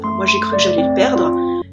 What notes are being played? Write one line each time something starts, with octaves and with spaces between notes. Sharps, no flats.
A3 C6
C6
A3
D5
C4
F4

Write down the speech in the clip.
Enfin, moi, j'ai cru que j'allais le perdre.